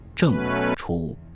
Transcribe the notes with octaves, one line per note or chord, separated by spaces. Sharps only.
B2 F#3 A3 C#4 B4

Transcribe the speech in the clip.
郑、楚、